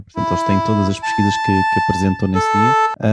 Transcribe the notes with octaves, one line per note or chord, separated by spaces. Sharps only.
E4
A5
A4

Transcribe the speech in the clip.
Portanto, eles têm todas as pesquisas que, que apresentam nesse dia,